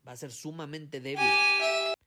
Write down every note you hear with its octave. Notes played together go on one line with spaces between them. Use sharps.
G4 G#5
E5